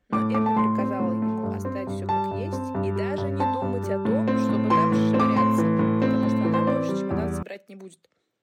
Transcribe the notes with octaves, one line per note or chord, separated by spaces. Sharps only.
A2 D6
A3 D6
A5
A2 C6
C4
A2
A3
G2
C4
G2
G3 A5
G2
C4
G2
G3
G2
C4 A5
G2
G3
A2
C4
A2
E3 C6
A2
C4
D6
A2 C6
E3
A2
C4
A2
E3
C5
C4 D5
G3
E2